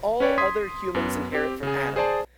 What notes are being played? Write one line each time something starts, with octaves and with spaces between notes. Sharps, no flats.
C#4 B4 C#5 D5 G5
C6 D#6 G#6 B6
F#2 B3
C4 G4
C#3 G#4
G#4 C5 D5 A5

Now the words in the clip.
all other humans inherit from Adam.